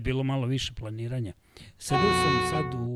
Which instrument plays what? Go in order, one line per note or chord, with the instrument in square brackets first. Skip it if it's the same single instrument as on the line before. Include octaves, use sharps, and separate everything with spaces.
[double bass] B1 F2 [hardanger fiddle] F#4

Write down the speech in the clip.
bilo malo više planiranja. Sedeo sam sad u,